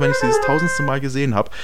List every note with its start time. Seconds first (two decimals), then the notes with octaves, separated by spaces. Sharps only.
0.01 B4
0.11 C5
0.22 A4
0.32 G#4
0.43 C5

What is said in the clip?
wenn ich sie das tausendste Mal gesehen habe.